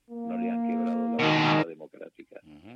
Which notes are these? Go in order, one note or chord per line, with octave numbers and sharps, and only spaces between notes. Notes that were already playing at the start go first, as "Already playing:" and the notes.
A#3
B2 D#3 G#3